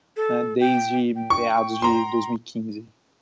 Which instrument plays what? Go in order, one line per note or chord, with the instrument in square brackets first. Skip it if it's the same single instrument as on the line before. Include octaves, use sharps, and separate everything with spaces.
[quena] A4
G5
G5
[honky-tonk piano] C#6
A#5 C6